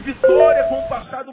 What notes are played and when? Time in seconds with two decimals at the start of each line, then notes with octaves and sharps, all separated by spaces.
0.24 C5
0.29 F#4
0.34 A#4
0.40 E5